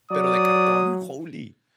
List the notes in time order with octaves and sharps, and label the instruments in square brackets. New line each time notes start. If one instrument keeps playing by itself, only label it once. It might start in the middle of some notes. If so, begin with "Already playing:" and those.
[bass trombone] F#3 [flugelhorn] D5 [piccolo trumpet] D#6